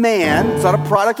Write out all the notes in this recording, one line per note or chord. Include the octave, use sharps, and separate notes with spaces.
F#2
E2
E3
D3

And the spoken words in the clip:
man, it's not a product